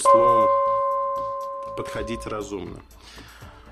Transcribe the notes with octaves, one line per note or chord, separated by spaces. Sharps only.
C#5 C6